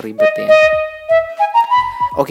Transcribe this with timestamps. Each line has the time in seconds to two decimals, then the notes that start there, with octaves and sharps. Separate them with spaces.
0.19 D#5
0.48 D#5
1.09 E5
1.40 G#5
1.54 A#5
1.70 B5
2.00 B5